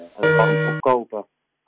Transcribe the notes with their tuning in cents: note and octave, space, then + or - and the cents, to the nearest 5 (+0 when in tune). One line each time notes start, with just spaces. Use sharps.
D#3 +0 A#4 +25 D5 -25